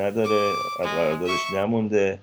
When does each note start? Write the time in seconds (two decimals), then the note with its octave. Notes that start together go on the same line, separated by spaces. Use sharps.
0.24 D6
0.83 G#3
1.26 E5 C#6